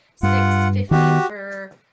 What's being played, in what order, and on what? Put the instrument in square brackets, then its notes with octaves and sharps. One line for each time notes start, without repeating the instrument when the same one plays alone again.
[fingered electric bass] G2 [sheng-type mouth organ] F4 F#5
[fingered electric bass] D#3 B3 [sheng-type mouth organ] F#4 G4